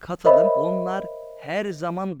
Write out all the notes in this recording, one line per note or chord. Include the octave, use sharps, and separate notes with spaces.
A#4 C5 C#5 D#5 E5 B5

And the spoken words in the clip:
katalım onlar her zaman